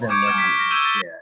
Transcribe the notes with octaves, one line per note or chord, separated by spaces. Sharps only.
C#6 D6 G6 G#6 C#7 D7
F6 G6 G#6 E7
F6 G#6 B6 D7
F6 A#6
E6 G6 G#6 D#7 E7 G7
A6